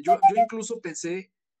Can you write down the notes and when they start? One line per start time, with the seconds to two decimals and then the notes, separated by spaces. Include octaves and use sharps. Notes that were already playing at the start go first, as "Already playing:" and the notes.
0.08 F5
0.22 G5
0.37 F5